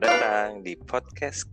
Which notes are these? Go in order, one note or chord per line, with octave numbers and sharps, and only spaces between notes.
B4 D5 F5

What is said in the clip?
datang di podcast